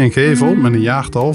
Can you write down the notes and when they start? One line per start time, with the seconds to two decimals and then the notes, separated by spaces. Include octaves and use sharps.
0.22 B3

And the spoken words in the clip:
een gevel met een jaartal